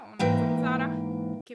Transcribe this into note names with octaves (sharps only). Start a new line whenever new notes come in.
G#2 E3 A#3 G5